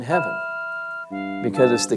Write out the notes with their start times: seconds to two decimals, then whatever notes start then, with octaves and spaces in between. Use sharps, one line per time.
0.11 E5 B5 F6 E7
1.11 G2 F5
1.54 F5 A5 E6